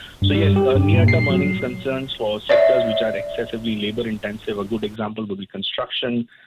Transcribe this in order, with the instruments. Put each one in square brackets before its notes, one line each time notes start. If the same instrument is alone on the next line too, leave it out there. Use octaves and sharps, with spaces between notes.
[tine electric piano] G2
G3
G4
G2
A#2
C7
F#3
[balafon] C#5 D5 E5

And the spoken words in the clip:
So, yes, uh, near term earnings concerns for sectors which are excessively labor intensive. A good example would be construction,